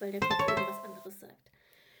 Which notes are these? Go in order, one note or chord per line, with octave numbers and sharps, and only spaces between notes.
C5
A5
C#5
E5
C5